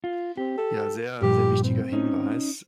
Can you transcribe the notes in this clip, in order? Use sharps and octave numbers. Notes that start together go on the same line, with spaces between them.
F4
C4 G4
A4
G2 A#2 F3 G4
C4
C#4 D#4